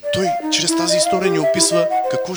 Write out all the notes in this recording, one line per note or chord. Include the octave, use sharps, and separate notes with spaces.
D5
F5
D#4
E4
D#5
F5
G4
E5
E4
D#5
F#5
C5